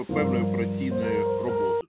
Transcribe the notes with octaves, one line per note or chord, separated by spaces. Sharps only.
G2 F3 A#4
C5
A#4
C5
A#4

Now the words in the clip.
певної операційної роботи,